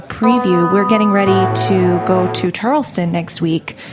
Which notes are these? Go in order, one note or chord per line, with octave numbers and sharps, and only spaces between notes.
B3
A2 F#4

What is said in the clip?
preview. We're getting ready to go to Charleston next week